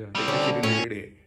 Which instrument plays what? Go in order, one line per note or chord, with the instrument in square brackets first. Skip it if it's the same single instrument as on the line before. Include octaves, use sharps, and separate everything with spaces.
[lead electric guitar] G3 C4
[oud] D3 C#4 D4
[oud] A2 [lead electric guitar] C#4